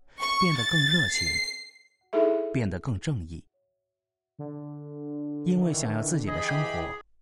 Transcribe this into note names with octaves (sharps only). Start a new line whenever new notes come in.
C#6
A6
C7
D#4 E4 G#4 A4 E5
D3
D#3 E3
E3 G4 G#4 D#5 B5